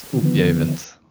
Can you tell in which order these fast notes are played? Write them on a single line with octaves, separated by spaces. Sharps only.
D#3 D3 F3 B3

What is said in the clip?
uppgivet.